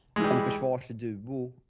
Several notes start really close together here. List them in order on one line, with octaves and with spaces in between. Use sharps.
G#3 E3 G3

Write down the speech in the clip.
en försvarsduo